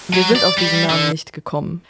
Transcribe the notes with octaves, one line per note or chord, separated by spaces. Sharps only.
F#3
D5
G3
D3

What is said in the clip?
Wir sind auf diesen Namen nicht gekommen.